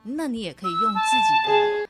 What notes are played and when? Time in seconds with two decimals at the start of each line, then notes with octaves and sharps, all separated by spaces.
0.64 E6
0.95 A5
1.45 G#4